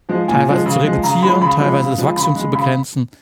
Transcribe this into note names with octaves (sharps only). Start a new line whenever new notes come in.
F3 G#3
A#2 G#5
F3 G#3
C#3
F3 G#3
C#3 A#5
F3 G#3 B5
C#3 B5
F3 G#3
C#3
F3 G#3
C#3 B5
G#3
C#3 B5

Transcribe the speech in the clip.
teilweise zu reduzieren, teilweise das Wachstum zu begrenzen,